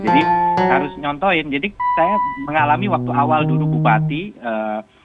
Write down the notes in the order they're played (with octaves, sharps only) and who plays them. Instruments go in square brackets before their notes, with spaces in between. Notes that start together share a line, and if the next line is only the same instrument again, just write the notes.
[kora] F3
F3
F#3
[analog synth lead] B5
B2
D#3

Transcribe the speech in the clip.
Jadi harus nyontoin. Jadi saya mengalami waktu awal dulu bupati, uh,